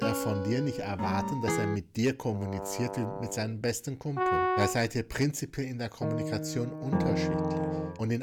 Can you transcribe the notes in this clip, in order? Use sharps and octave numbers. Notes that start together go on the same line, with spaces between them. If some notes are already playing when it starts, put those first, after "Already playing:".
C#4 B4
A2 G3 A#5
E3 G#4
G2
F#4
D#3
F2 D#3